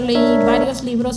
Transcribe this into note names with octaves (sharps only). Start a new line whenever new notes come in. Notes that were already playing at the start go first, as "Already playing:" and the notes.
D4 A#4 C#5 E5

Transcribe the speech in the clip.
leí varios libros